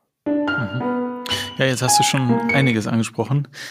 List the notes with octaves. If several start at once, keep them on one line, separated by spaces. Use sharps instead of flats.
D4
F6
B3
F#7
G#5
A#3
C#7